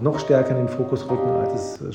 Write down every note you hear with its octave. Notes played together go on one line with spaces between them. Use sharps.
D#4 C#5 D#5 E5
D4 D#4 F4 G4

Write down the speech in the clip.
noch stärker in den Fokus rücken, als es